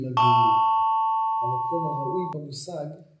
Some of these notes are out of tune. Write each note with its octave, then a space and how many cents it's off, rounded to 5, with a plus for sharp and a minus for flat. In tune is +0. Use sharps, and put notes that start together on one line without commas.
A5 +15 C#6 +0